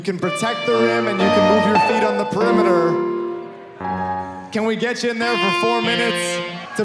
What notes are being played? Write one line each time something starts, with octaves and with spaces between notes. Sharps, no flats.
D5
A#2
G2 A#3 D4 D#5
F#5 A5
B4
G3 A#3 F4
F#2 G#5
F4
F3